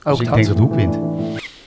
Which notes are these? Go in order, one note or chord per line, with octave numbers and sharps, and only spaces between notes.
E3
A2
E3
A2
E3 E4
A2 D4
E3
A2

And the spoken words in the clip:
ook dus ik dat. denk dat Hoek wint.